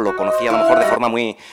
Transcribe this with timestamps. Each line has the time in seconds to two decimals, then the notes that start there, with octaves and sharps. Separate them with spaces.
0.06 F#4
0.18 D#5
0.33 C5
0.50 E4 F5
0.68 F#5
0.82 G3 F#4 D#5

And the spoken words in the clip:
lo conocía a lo mejor de forma muy,